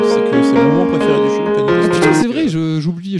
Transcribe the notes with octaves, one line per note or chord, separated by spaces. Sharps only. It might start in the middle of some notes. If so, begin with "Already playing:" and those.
Already playing: G#3 A#3
A#3
C#4
A#3
G#3
G#3
F3
F3
D#3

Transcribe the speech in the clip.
C'est que c'est mon moment préféré du jeu, Canyon Cosmo. ah putain, parce c'est que vrai, je- j'oublie.